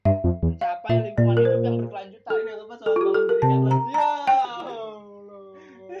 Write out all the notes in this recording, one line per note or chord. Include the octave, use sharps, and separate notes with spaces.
G2 E5
F2
E2
F5
A#2 E5
A#2 D5
A#4
C5
A4
A4
F4
G4
A4
A#4
C3 A5
A#5
A#5
A5
G5